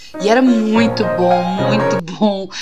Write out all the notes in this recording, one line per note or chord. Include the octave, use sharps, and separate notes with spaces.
D#4
C#4
C#4 F4
A#1 A#2 F3 A#4 C#5
C5 D#5
G5
F5 G#5
F1 F2 C#3 F3 D#5
C#5
C5
A#4 C#5